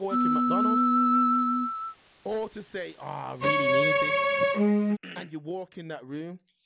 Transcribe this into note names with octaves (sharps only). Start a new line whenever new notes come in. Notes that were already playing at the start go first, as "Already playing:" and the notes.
B3 E6
C#5
G#3